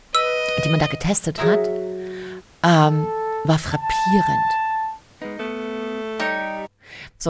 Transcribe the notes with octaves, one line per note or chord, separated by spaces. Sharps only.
B4 D#5 E6
F#3 F#4 G#4 A#4 E5
A4
A5
G#3 B3 D#4
A3 B3
G3 D#4 G4 C#5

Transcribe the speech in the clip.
die man da getestet hat, ähm, war frappierend. So,